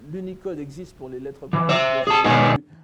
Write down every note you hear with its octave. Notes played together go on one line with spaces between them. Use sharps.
E3
C5 E5
G#4 A5
B2 D#3 G#3 B3 G#4